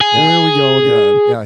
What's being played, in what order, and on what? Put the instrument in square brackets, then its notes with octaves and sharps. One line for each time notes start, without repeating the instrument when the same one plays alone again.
[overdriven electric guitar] G#4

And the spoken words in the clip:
Yeah. Here we go Yeah, again. yeah.